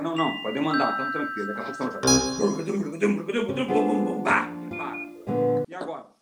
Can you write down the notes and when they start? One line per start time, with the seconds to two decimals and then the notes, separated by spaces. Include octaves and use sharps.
0.17 B6 F7
0.71 E6 G6
2.03 C2 G#5
3.48 C#3 C4 C#4
3.68 B3 D4 F4 G#4 A4 C5
4.29 F3 A#3 D4
4.71 D4 F4
5.27 A#2 D3 F3 A3 B3